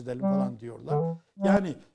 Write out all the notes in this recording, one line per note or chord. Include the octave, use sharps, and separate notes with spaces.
G3
D3
E3
G3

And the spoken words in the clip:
edelim falan diyorlar. Yani